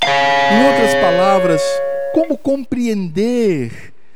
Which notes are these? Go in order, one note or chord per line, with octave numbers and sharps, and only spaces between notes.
C#5 F5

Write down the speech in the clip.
Em outras palavras, como compreender